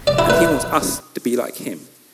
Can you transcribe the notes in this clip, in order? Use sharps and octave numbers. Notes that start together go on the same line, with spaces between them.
D5
E4
B4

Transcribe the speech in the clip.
and he wants us to be like him.